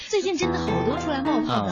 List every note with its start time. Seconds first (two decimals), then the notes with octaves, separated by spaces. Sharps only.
0.42 E2
0.67 C3 G3 A4
0.93 F4 F5
1.25 E3 A3 D#4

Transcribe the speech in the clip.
最近真的好多出来冒泡的。